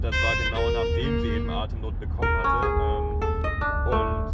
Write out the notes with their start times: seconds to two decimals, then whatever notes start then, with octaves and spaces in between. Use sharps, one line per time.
0.12 C5
0.55 A#4
1.03 A#3
2.22 A#4
2.44 C#4
2.62 G#4
3.22 A4
3.44 D#5
3.61 D4
3.92 A3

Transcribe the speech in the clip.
das war genau nachdem sie eben Atemnot bekommen hatte. Ähm, und